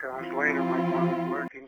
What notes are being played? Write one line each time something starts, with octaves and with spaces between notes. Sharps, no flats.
F3 C4 E4 F4